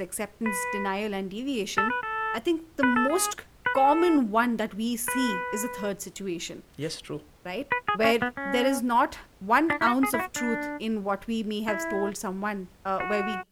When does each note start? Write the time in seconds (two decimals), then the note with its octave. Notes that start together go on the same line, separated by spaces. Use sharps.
0.46 B4
1.78 A4
1.90 B4
2.03 A4
2.83 B4
2.96 A4
3.10 G#4
3.66 B4
3.76 A4
5.08 B4
7.72 B4
7.88 G#4
8.04 C#4
8.22 B3
8.37 C#4
9.70 D4
9.81 E4
9.86 F#4
10.03 G#4
10.14 E4
10.19 F#4
10.36 D4
11.68 E4
13.00 F#4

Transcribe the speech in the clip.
acceptance, denial, and deviation, I think the most common one that we see is a third situation Yes, true. right? Where there is not one ounce of truth in what we may have told someone, uh, where we